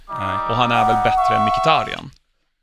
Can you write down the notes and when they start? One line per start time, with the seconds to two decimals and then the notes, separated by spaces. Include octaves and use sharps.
0.10 G3 D#4 D6
0.75 F#5
1.17 E5 C#6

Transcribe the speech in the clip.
Nej. Och han är väl bättre än Mkhitaryan.